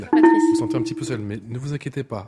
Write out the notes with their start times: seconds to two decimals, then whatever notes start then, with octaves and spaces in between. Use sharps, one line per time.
0.13 D#4
0.23 E4